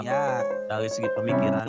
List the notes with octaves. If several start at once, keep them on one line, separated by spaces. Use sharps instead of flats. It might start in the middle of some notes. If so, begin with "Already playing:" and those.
Already playing: G#3
C#5
C5
C#5
C5
C#5
C#5
C5
C5
C3 G3 C#4 E4 C#5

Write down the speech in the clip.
Ya, dari segi pemikiran.